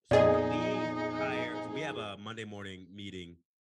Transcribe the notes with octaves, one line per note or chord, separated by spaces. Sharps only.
F2 A#2 B3 D#4 G#4 D5 D#5